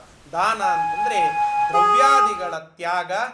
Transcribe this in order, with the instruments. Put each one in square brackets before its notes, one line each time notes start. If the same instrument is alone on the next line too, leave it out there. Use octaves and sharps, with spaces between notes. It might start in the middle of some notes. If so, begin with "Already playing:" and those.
[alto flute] G#5
[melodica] G#4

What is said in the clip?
ದಾನ ಅಂತಂದರೆ ದ್ರವ್ಯಾದಿಗಳ ತ್ಯಾಗ